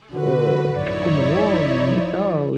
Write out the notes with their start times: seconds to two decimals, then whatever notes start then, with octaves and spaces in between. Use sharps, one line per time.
0.12 D3 F#4 B4
0.74 A1 F#2 D#4 E4 C#5 D5
1.82 F3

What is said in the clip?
é, como um homem e tal.